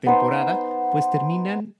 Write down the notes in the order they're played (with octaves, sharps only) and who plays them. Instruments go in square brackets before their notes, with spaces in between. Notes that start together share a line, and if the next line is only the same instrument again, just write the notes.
[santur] B3 D#4 C5